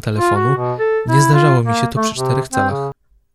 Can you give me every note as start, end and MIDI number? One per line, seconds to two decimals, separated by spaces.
0.17 0.34 65
0.35 0.55 66
0.57 0.73 47
0.79 1.00 69
1.08 1.31 64
1.33 1.55 65
1.63 1.87 58
1.96 2.07 57
2.13 2.40 48
2.52 2.67 60
2.70 2.88 49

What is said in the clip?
telefonu. Nie zdarzało mi się to przy czterech calach.